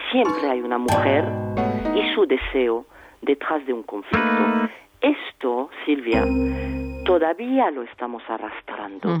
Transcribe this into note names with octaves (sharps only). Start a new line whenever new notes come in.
D#4 B4 C6 C#6
G#2 B2 D#4 D5 G5 A5
A3 B3 G4 C#5 F#5
D#4
A3 A#3 D#4 B4
C#2 C4 A#4 D#7